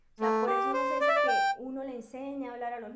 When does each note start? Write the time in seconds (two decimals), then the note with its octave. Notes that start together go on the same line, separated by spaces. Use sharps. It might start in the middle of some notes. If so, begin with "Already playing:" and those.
0.20 A3
0.47 G4
0.73 C5
1.01 D5
1.08 E5
1.16 D5
1.28 G5